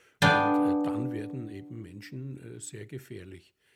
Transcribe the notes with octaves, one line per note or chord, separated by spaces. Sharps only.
B3 D4 F5 G5 G#5